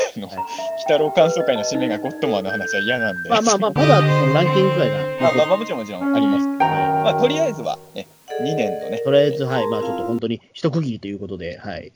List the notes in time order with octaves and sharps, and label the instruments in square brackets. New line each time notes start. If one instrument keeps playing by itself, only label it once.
[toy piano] A#5
E5
G5
G4
B4
D#5
A5
D#4
D5
A4
[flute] G6
[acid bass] D3 [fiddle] G4 D#5
[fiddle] C5
C4
D#4 C6
[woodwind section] C#4
[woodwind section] C#2 F#2 D#3 [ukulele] G5 A#5
[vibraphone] G#4 A4 D5 D#5 F#5
A#4
G#4 A#4 A5 A#5 C6
C4 E4 F4 F5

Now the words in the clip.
はい鬼太郎感想会の締めがゴッドマンの話は嫌なんで。まあまあまあ、まだあとそのランキング会がまあまあもちろんもちろんありますけど。はい。まあ、とりあえずはね、2年のね。とりあえず、はい。まあちょっと本当に一区切りということで、はい。